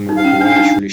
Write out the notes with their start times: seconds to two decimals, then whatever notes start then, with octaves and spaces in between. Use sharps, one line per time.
0.09 D#4
0.17 F5
0.24 C#4
0.40 D4 F5
0.56 D#4